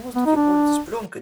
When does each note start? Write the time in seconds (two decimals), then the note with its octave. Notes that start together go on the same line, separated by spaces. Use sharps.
0.15 B3
0.26 D#4
0.36 D4